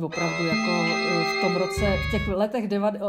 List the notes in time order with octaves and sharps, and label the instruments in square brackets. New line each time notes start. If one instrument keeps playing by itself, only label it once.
[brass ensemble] E2 [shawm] E5 [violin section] D#6 C7
[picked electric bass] A3 [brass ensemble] G4
[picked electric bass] G#1 D2 [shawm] C#5